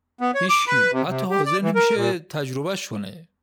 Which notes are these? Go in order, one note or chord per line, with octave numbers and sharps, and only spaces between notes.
B3
C#5
D6
B4
C3
C3
G4
D5
E3
A#4
A#2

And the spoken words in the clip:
هیچکی. حتی حاضر نمیشه تجربهش کنه.